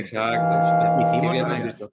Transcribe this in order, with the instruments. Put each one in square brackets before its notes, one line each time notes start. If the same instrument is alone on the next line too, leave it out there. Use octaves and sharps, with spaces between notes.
[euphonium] D#2 [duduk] E3 [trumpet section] F5